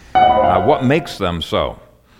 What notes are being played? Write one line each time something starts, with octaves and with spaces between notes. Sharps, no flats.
F#5
D#5
B5
C5
F5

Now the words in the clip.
Uh, what makes them so?